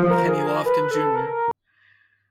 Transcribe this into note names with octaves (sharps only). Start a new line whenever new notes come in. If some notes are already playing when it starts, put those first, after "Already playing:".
Already playing: F3
A#4
G#4
A#4
B4
A4
A#4